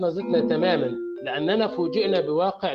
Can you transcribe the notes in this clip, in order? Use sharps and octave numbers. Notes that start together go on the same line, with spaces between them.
G#3 A#3 B3 F4 B4
A#3 E4 B4 C#5 D5
F4
G4 D5
C4 B4
D4 F#4 G4 A4 A#4 C#5